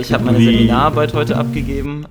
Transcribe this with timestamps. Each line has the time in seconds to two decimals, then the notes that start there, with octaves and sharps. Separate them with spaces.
0.11 A#2 A#3
0.19 G#3
0.26 A#3
0.33 A#2
0.53 A#1 G#3
0.74 A#2
0.93 A#2
1.14 A#2
1.29 G#3
1.34 C3 A#3
1.56 E1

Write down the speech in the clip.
ich hab meine Seminararbeit heute abgegeben.